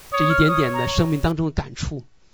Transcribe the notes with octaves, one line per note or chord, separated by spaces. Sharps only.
C#5 D#6
F6
C#5 D#6
A#5